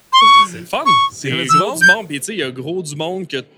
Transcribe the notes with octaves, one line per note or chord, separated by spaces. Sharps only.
C6
C#6
C#6
E6
G6